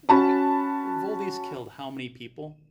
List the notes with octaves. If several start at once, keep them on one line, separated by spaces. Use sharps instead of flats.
C#4 F#4 A5 B5